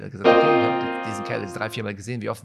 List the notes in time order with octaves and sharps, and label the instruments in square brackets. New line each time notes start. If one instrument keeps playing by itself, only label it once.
[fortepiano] A#3 C4 F4 D#5 G5